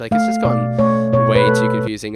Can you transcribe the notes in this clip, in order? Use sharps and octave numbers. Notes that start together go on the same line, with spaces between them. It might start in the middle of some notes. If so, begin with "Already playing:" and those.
A3 F5
B2 D5
A3 C#5
B2 C#5
B4
A3 A4